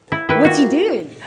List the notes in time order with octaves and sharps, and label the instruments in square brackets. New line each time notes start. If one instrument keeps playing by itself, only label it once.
[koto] E4
[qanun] D#3 D5 G5 [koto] E4 B4
[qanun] A#3 F4 [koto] F#4